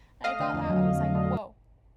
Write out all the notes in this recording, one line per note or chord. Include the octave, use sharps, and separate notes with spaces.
A3 D#5 F5
D3
F2
F#3
F2
A3
D3